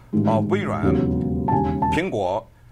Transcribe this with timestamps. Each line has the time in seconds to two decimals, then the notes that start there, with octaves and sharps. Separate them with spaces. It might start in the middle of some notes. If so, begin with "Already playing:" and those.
0.13 A1 G#2 D#3 G#3
0.83 E1 D#2 C#3 F#3 B3
1.48 A5
1.52 E1 D#2 C#3 G#5
1.82 A5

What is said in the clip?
啊，微软、苹果、